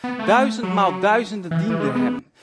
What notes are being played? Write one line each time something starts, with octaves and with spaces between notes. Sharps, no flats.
B3
A3
F#3
E3
E3
G#3
B3